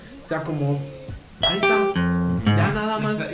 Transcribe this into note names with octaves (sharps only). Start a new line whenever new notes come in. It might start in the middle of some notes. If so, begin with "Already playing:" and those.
E5
G4
F2
G#2